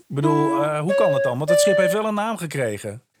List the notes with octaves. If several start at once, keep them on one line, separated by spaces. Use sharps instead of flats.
E4
C#5
D5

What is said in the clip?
Ik bedoel, uh, hoe kan het dan? Want het schip heeft wel een naam gekregen.